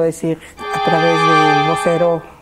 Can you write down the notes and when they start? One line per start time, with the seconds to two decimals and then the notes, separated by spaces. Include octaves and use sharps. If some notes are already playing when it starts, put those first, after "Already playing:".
0.60 G#4 G5 A5 D6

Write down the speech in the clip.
decir a través del vocero